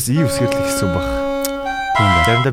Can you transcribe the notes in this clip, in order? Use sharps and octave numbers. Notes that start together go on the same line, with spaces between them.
C#4
G5
E5 F5 B5 C6